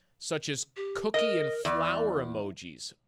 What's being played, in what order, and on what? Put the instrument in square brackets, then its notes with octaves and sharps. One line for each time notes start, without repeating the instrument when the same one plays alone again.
[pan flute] G4
[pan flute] A#4 [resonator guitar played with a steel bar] D#5
[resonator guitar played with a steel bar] E2 [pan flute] D5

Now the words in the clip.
such as cookie and flower emojis.